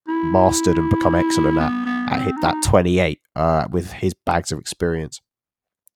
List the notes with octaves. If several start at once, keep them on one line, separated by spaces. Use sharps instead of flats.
E4
B3
B3
C4
D#4